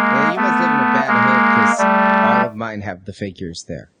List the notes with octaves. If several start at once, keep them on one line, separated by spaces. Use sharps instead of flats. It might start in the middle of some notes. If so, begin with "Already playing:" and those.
Already playing: G#3 A#3
A3 B3
G#3 A#3
G3 A3